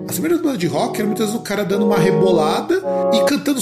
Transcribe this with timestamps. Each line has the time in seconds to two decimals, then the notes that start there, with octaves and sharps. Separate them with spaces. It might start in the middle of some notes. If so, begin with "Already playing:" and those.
Already playing: G#2 D#3 F#3
0.56 D#3 G#3 B3 F#4
1.70 G#3 C#4 F#4 A#4
2.84 F#3 C#4 F4 G#4 C#5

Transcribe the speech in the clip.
As primeiras bandas de rock eram muitas vezes o cara dando uma rebolada e cantando